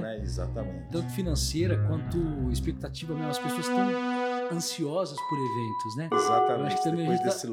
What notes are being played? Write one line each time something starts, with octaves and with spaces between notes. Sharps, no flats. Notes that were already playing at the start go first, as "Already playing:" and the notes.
B1
C#4
B2
C2
G#2
B2
F#1
C2
B3
B5
F#4 G#4 F#5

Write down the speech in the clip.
né? Exatamente. Tanto financeira quanto expectativa mesmo. As pessoas estão ansiosas por eventos, né? Exatamente. Depois tá desse tá...